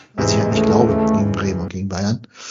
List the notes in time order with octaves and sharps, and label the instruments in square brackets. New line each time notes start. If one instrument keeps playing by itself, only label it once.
[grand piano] E2 C3 E3 [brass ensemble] G#3
[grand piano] D#2 C#3 E3 G#3 [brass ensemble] A3
[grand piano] D#2 C#3 E3 [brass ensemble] A3